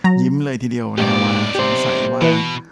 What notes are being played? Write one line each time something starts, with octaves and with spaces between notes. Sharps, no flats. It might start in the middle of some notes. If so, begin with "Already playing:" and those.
F#3 A#5
B1 G#2 G4 D5
G4 C5
B2 E3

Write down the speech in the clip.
ยิ้มเลยทีเดียวนะฮะว่าสงสัยว่า